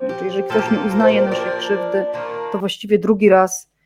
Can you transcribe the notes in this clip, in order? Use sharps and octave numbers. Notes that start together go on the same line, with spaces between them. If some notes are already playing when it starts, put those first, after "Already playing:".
Already playing: F3 C4
G4
F3 A#3 D#4 A4
G4
F4 A4
A#4
C5
G4 A#4
F3 A#3 D4 F4 A#4 D5
D#3 A#3 D4 F4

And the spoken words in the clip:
Znaczy, jeżeli ktoś nie uznaje naszej krzywdy, to właściwie drugi raz